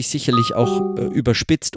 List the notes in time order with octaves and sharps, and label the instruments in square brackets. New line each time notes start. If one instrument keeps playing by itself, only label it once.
[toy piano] D#6
[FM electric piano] G3 F#4 G4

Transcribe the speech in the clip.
ich sicherlich auch äh, überspitzt